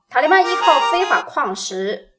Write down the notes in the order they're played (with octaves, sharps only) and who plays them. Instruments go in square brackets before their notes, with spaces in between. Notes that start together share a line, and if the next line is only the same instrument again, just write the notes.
[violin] A#5
[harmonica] G4 A#4
[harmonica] G#4 C5 [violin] A#5
[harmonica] G4 A#4
F4 G#4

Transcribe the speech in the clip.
塔利班依靠非法矿石。